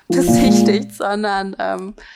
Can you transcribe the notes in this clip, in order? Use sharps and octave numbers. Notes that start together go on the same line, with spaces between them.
F3
A#2
G#3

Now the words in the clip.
besichtigt, sondern ähm,